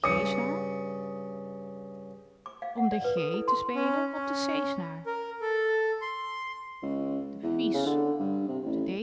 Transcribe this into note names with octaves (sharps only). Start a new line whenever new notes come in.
G2 C#3 D#6 C#7
D6
F5
F#5
D5
B4
A4
E4
C6
C#4
C#4
A#4
A4
C6
C#2
E2
C#3
D3
G2
C3
A1